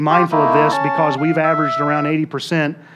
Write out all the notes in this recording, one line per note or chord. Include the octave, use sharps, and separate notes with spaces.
F4 G4
A3 A#3 D#4 E4
C#4 A5
F5
E5